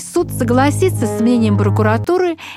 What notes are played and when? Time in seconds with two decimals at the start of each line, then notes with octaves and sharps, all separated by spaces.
0.15 G#1
0.95 G#3
1.39 G#2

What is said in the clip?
суд согласится с мнением прокуратуры